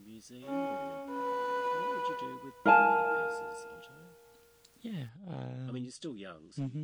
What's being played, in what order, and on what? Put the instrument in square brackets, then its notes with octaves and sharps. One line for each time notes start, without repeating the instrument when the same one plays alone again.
[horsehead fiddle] C#4
B4
[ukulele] A#4 F5 G#5 A5